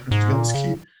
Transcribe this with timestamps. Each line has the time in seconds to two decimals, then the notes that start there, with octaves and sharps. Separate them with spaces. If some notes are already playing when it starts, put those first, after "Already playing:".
0.11 G#2
0.33 A#2
0.54 C#3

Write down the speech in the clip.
Digamos que,